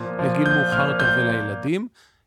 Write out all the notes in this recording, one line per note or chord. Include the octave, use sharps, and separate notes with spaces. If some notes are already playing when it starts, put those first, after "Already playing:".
Already playing: A#2 F3
F3
A#2 G6
A#2 F6
A#2 G6
A#2